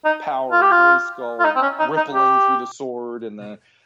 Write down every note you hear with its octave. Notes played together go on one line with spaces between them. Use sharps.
D#4
F4
G4
F4
F4
D#4
C4
C#4
D#4
D#4
G4